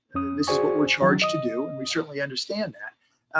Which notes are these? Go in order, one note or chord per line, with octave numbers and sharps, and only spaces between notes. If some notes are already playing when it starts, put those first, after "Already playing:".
F2 C#4 D#6
F#4 G#4 C5 D5 G#5 C#6
D#3 F#3
D#5 D#6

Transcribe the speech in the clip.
Uh, this is what we're charged to do, and we certainly understand that.